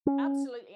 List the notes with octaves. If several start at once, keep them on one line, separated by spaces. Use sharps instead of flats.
C#4